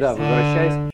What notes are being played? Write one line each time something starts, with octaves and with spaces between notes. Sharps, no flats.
D3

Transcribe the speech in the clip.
Да, возвращаюсь.